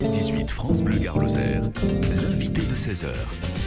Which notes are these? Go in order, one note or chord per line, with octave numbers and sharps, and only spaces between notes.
C#3 A3
F2 A2 D#3 E3
A2 D3 D#3 G3
D#1 G#1 F2 G3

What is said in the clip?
18 France Bleu Garloser, l'invité de 16h.